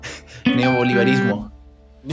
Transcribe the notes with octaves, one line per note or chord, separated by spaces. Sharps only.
B3 C#4
G5
G3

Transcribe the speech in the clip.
neobolivarismo.